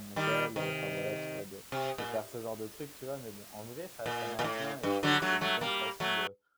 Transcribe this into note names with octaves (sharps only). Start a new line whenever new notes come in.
D#3 G3
C3 D#3
C3
A#2
A#2
A#2
A2
G2
D3 F#3
F#3 A3
F#3 A3
G3 A#3
F#3 A3